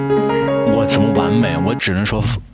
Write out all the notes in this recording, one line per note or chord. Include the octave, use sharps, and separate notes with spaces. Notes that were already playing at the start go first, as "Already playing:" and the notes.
Already playing: C#3
G#4
G#3
A#4
C#3
C#5
C#4
C#3
G#3
C#3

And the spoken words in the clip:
我怎么完美？我只能说